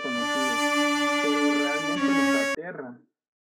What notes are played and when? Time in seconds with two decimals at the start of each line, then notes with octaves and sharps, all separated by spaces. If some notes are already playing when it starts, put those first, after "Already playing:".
Already playing: D5
0.17 D4
1.97 C#4 C#5